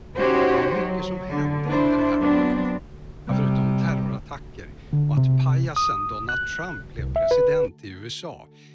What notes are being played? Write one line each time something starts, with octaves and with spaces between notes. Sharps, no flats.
C#4 D#4 F#4 G4 C5 C#5
F#3
D3
D4 E4 C5
F#3 B3 C4 D4
C3 G3
D3
C3
D#6
F#6
C2
E5
B4